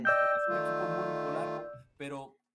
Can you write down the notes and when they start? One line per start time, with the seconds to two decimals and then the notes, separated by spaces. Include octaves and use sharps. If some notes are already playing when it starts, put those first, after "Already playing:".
0.05 D5 D#5 G5 E6 G6
0.48 D#3 A3 F4